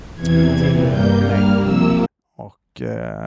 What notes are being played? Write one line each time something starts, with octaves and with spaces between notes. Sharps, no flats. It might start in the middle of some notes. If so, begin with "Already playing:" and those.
E2 C3 E3 G#6
G2 G3 A#3 G6
F6
C3 F3 A#3 E6